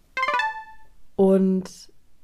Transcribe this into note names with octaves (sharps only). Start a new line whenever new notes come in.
C5
C6
D5
B4
A5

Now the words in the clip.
Und